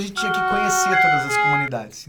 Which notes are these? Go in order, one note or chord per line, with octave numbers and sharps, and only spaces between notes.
F#4 F6
F#5 G#6 C7
G#4